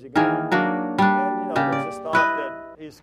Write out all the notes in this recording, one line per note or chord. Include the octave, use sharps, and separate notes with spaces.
D#3 E3 A#3 G#4
F#3 A#3 D4
G3 D4
C#3 G4
D5
E4 B4 D#5